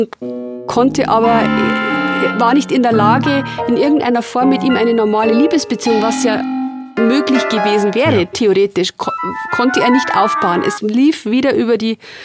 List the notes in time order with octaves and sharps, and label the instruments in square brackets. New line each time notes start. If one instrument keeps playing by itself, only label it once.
[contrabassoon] B2
G#1
[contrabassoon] D2 [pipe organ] C4 A4 F5 [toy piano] B5
[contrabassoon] F#2 [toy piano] D4
[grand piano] A#2 D#3 E6 G#6
A#5 B5 D#6 G6
A#4 D#5 F5 A#5
F#3 G#4 F#5 C6
F6 B6 F7
D4 G#4 A#4 D5 E7
[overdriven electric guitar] C4 G#5
[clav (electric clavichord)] F4 [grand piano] G4 [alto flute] D#5
[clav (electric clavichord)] D4 F4 E5
[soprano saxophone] G#5
[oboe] E6
B5
A5
F4
F#5
B5
A5
E4
D6
D#4
C#4
G#4